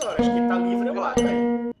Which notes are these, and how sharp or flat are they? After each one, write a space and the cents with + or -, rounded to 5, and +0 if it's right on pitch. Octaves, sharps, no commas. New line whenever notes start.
A#3 +35
A#3 +35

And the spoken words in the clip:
horas. Quem tá livre é o Aka aí.